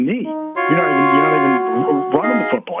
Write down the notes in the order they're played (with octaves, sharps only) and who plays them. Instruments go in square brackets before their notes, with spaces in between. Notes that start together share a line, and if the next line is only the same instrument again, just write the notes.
[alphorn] D#4
[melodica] F4 C#5 C6 [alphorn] F#4
[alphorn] D#4 [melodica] G#4 D#5 F5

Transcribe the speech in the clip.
knee. You're not even you're not even running the football.